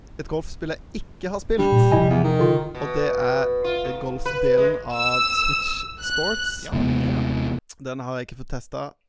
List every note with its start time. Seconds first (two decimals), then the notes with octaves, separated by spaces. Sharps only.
1.59 G3 D4
1.72 A#2
1.91 C3 F3 E4 D#5 G#5
2.10 E2
2.24 D#3
2.39 D3 F4 G5
2.75 B2
3.64 F4
3.85 G#2
4.26 B4
4.57 G#3
4.94 E6
6.02 F#6
6.72 D#2 C3 G#3 B3